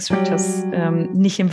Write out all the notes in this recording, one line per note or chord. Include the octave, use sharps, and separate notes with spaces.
F#3 G3 G4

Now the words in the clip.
Structures ähm, nicht im